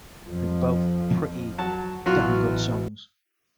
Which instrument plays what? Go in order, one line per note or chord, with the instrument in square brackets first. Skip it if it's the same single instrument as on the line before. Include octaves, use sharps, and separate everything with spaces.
[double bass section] F2 F3
[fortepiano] F#3 A5
[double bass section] A1 B2 E3 [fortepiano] F#3 F4 F#4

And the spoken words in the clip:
I think they're both pretty damn good songs.